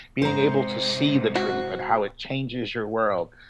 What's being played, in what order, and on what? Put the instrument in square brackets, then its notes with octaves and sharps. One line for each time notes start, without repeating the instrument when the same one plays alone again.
[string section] G#2 C3 [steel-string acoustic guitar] C5 A#5
[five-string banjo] F#4